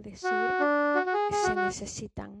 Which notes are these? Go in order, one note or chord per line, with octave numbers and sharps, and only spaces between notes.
F#4
D4
F#4
F#4
G#4
G#4
F#4
F#4